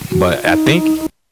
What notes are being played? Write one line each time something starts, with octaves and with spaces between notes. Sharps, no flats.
F#4
F4
D#4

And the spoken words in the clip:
but I think